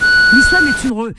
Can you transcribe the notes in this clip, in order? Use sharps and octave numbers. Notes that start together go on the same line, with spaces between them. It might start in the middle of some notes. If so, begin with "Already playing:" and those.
F#6